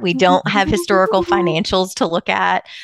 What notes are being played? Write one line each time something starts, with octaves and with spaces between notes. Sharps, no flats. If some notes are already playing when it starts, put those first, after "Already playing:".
C4
C#4
D#3
C#4
D#4
F4
F4
A4
F4
F4